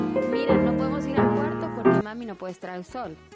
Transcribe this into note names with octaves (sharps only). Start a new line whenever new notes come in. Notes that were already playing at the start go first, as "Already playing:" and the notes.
Already playing: G#2 F3 A#3
C5
A#4
D#2 D#3 G3 A#3 C5
A#2 G#3
C3 F3 G4